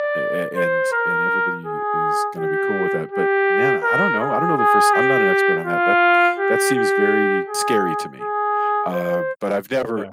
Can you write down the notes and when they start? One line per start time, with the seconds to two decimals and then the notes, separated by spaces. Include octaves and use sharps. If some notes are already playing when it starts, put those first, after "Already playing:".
Already playing: D5
0.56 C5
0.92 A#4
1.65 G#4
2.37 G4
3.11 G4
3.83 A#4
4.20 G#4
4.57 G#4
4.93 G4
5.66 F4
6.38 G4
6.75 G4
7.48 G#4
8.21 G#4
8.94 C5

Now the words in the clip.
a- a- And and everybody is going to be cool with that, but man, I don't know. I don't know the first. I'm not an expert on that. That that seems very scary to me. Uh, but I've never, Yeah.